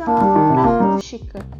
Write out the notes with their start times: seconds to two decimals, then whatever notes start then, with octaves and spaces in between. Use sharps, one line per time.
0.07 A#3 D4
0.21 G3
0.35 D#3
0.50 C3
0.57 G4
0.64 A#3 F4
0.80 G3 D#4